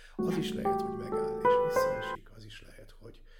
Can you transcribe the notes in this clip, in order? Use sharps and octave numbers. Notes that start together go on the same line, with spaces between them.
A1 A2 G3 F#4
G4
A4
B4
C5